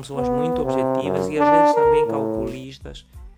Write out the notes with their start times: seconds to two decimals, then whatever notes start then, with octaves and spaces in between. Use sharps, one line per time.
0.17 B3
0.64 C3
1.03 F#2
1.38 D4
1.74 A#4
2.06 A2